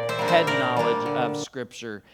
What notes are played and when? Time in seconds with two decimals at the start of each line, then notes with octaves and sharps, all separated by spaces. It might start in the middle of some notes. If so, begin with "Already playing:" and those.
Already playing: A#2 C4 D5
0.09 C5 E5
0.19 G3 A#3 D4
0.28 C5 E5
0.47 A#2 A#4 D5
0.77 G3 A#3 D4
1.06 D3